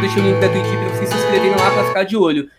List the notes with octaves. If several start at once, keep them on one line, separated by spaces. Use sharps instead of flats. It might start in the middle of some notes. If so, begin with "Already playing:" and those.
Already playing: A2 F#4 A4
E3
A2
A3
B2
A3 G#4 B4
A3
B2 A4 C#5